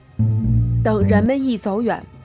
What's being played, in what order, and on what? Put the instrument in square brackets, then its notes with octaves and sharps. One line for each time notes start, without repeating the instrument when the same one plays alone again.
[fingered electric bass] A2
A#1
G2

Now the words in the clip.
等人们一走远，